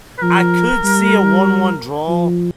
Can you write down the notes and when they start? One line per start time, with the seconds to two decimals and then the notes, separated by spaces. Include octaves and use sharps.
0.18 B4
0.22 F3 A#4
0.84 G3
2.08 F3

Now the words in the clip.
I could see a 1 1 draw